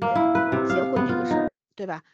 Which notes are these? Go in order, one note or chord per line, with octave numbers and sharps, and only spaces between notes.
A#3
E4
B4
C3
F5
B3
F4
D#4